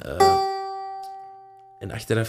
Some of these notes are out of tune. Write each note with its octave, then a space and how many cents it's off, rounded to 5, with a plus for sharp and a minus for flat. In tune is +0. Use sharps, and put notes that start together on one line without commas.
G4 -20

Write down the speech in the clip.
uh, en achteraf